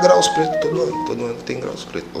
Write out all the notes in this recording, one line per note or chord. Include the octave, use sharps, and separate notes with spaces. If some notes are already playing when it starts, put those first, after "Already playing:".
Already playing: G#5
G#5
F#5
D#5
A#4
F#4
D#4